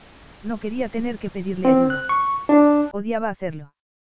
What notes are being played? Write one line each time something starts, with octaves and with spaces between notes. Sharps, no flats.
C4
F#6
C#6
D4